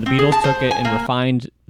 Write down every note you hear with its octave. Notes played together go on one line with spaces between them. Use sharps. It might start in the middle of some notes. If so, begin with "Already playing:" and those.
C4
G#4
A5
C5
G#5
A#3